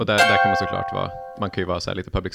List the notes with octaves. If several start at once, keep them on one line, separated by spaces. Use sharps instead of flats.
C5 F5 G5 C#6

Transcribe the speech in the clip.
Och där, där kan man såklart vara, man kan ju vara så här lite public